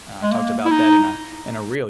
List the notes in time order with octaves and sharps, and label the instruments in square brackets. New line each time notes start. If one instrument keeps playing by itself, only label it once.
[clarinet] G#3
A#3
E4
D#4